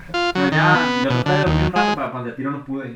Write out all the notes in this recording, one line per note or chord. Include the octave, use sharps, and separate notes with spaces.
F4
F#3
D#3
B3
B2
D3
D#2
G#3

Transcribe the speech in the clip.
Entonces ya, yo traté de dormir un rato, pero cuando de tiro no pude.